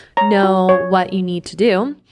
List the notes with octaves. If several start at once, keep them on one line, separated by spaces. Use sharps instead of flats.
C#5 A#5
F#4
C#5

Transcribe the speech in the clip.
know what you need to do.